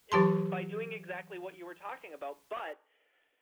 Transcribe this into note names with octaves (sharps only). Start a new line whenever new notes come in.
E3 F#3 G4 A5 C6